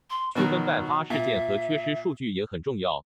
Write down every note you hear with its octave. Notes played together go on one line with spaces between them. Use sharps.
C6
B2 D#3 F#3 F#4
A#2 E5